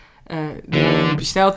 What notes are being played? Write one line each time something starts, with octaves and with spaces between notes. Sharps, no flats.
D#2 D3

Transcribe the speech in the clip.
eh, die hadden we niet besteld.